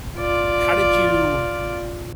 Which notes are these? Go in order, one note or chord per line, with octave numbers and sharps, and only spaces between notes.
F4 D5